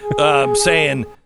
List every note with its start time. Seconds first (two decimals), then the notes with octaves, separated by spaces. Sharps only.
0.01 G#4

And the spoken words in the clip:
um, saying,